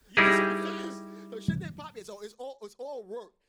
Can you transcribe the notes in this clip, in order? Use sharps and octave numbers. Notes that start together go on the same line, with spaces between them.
G3 D#4 E4 G4 G#4